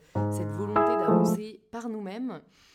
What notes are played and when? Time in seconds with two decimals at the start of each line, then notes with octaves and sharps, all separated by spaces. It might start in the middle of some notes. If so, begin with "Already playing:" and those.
0.15 G#2
0.76 E4 G#4 E6
1.08 F3 G#3 A3